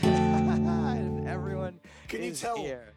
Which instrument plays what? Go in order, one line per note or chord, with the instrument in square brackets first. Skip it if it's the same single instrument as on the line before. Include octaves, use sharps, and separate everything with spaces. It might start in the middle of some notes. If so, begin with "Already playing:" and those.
[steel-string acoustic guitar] F2 D3 A3 F#4 A4 G5